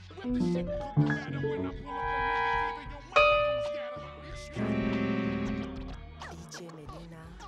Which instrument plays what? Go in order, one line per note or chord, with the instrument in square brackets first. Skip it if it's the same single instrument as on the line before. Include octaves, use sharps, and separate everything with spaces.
[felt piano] B3
F3
C5
D5
G#5
D2
G#6
F#1
A4
F#2
[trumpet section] A#4 G5 G#5 A#5 B5
[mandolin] D5 D#6
[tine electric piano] A#2 G#3 A3 [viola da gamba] F#3 C4 G4